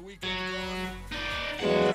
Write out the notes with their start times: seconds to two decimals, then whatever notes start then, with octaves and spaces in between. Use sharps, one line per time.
0.23 F#3
1.12 D#4 D5
1.59 E2 F3 F#3 G#3 F#5